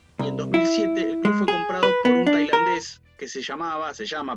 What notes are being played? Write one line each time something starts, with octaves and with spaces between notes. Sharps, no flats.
C2
E4
G#3
G#4
B4
B3
D4
A#4